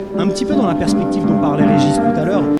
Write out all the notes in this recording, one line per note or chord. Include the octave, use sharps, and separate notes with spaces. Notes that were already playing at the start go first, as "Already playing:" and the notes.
Already playing: G3
G3
G2
G2
G2
G2
A#3
D3